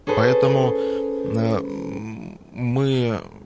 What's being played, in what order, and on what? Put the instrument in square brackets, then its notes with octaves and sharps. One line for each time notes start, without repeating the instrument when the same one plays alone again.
[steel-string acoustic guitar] C#4 G#4 A4 B4 C5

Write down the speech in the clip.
Поэтому э, мы